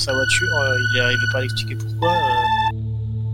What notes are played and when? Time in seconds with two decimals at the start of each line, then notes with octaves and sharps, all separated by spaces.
0.09 F#6
2.02 A5